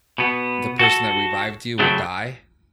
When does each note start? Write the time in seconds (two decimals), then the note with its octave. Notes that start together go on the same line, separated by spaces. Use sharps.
0.18 B2 B3
0.79 F#4 A4
1.79 C#3 F#3 A3 C4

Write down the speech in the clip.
the person that revived you will die